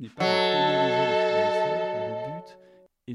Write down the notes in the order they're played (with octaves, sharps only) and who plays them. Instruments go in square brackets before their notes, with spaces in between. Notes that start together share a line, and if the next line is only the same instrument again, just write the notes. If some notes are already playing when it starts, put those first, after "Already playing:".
[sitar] F#3 [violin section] A4 [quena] D#5